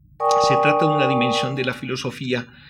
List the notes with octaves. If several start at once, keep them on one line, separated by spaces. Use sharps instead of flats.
A#4 D5 G5 G#5 C#6 D#6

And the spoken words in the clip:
se trata de una dimensión de la filosofía